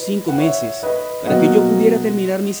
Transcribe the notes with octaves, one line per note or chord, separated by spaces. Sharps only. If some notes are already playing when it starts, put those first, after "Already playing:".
Already playing: B4 D#5
F#5
C#5 E5
B4 D#5
B2 F#3 A#3 D#5 F#5